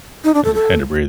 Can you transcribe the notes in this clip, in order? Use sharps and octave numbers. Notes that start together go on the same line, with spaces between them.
D#4
D4
A4
A4